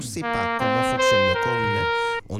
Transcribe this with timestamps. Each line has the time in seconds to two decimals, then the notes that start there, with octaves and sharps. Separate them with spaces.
0.23 A#3
0.60 C4
0.98 C5
1.35 A#4